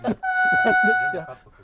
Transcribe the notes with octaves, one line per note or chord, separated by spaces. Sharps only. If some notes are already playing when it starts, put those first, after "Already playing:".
F#5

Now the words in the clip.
なんで？いや